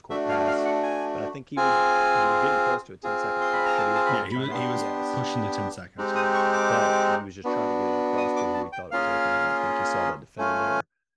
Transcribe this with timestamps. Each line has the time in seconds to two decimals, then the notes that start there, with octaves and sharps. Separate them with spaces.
0.10 A3 D4 F#4 E5
0.29 F5
0.47 F5
0.65 F#5
0.83 G#5
1.57 C4 F4 G#4 G#5
3.03 C4 F4 G#4
3.41 C6
3.53 B5
3.66 A#5
3.77 A5
3.95 A5
4.06 B5
4.13 A#5
4.32 B5
4.44 B5
4.51 B3 D4 G4 C6
5.98 G#3 C4 D#4 G4
6.15 D#6
6.35 C#6
6.53 D6
7.44 B3 D4 F#4
8.17 D#6
8.36 D6
8.54 A5
8.73 G5
8.91 A#3 C#4 F4 G#4 F5
10.38 A3 C#4 F4